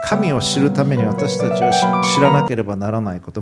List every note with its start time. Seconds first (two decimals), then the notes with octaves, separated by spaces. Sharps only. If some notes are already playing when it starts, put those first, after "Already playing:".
Already playing: E5
0.10 C#3 G3 B3
0.53 A#2 F#3 A#3
0.97 A#2 F#3 A#3 B4
1.18 C#5
1.39 B2 F#3 A#3 D5
1.51 E5
1.61 F#5
1.71 G5
1.81 B2 F#3 A#3 B5
1.93 D6
2.03 C#6
2.15 B5
2.25 D3 A#3 A#5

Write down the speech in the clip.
神を知るために私たちは知らなければならないこと。